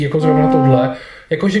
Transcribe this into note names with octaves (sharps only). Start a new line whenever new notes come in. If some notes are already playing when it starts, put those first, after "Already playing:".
C4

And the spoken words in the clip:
jako zrovna tohle. Jakože